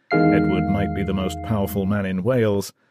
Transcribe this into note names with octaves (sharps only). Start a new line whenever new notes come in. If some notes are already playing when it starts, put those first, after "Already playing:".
E2 D#3 G#3 F5 C7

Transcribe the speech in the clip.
Edward might be the most powerful man in Wales,